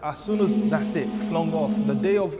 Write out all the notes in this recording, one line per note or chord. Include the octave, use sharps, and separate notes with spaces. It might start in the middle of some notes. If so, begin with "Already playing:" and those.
G#3 A3 B3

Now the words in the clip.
As soon as that's it, flung off. The day of